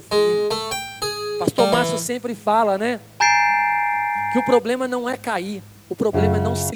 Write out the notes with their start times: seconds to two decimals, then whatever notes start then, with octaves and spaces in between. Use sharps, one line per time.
0.12 G#3
0.51 A3
0.71 G5
1.02 G#4
1.58 G3
1.72 E3
3.20 G#5 A#5 G6 A6 C7 D7
6.13 F#2 C#3 F4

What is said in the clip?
firme. Pastor Márcio sempre fala, né? Que o problema não é cair, o problema é não se